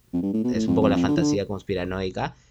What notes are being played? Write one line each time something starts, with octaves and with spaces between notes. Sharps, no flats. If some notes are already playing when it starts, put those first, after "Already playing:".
F2
G2
A2
B2
A2
F2
F2
F2
D3
E3
D3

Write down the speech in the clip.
Es un poco la fantasía conspiranoica.